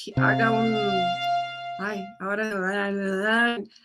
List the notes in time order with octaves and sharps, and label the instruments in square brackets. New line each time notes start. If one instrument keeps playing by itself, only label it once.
[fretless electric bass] C3 [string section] F5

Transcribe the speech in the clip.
haga un... Ay, ahora...